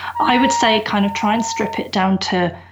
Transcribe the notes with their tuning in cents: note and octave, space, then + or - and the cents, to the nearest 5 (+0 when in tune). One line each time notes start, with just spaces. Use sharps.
A#5 +15
A#5 -40